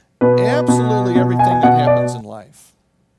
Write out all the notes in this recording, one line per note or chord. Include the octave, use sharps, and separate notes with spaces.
B2 B4
B2
B2
G#5
G#5
B2 F#5
D5